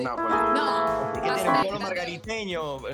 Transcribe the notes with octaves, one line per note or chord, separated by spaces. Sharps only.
E4
A3 A#3 G#4 A4
E3
G4
C4 D4 C#5 B5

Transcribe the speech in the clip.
in Napoli. No, Así que tiene un aspetta, margariteño.